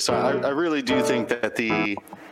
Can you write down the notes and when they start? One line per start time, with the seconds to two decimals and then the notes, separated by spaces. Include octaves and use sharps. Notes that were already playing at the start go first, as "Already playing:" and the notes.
0.09 B2 F#3 A3
0.89 B2 A3 D4 A4
1.70 E3 B3 E4 G#4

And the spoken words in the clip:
So I, I really do think that the